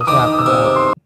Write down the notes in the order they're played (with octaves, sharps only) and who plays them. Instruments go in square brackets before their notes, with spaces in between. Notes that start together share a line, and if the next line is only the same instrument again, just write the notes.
[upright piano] D#6
[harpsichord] D#3 [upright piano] D6
[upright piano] D#6
E6
[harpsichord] C3 [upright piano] D#6
[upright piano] D6
C6